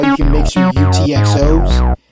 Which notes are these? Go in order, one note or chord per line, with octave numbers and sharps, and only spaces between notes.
C#4
D#1
F#3
F#2
G#2
F#1
B1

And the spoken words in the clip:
you can mix your UTXOs.